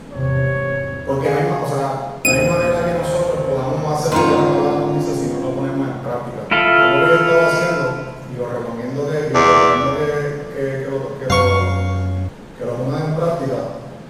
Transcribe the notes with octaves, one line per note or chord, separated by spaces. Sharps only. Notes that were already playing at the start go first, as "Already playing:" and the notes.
E2 G#2 C3 C#5
G#4 F5
A#1 D#2 C5 D#7
G#2 D#3 C4 C#4 F4
E4 F4 A4
E2 D5 E5
F#2 F5 C#6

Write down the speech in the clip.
Porque no hay, manera que nosotros podamos hacer lo que la palabra nos dice si no lo ponemos en práctica. Algo que yo estaba haciendo, y lo recomiendo que, y lo, recomiendo que, lo, que lo pongan en práctica.